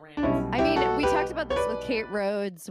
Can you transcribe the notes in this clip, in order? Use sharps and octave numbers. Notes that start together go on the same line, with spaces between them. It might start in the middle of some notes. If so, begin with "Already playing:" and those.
D4
B1 B2 G3 C#4 E4
E4 G4
F#4 A4
G4 B4
C#5
B4 D5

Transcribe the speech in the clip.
rant I mean, we talked about this with Kate Rhodes,